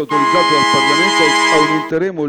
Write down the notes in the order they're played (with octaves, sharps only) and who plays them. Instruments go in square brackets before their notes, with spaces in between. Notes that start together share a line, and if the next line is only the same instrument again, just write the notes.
[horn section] G#3 E4 G#5 B5 C6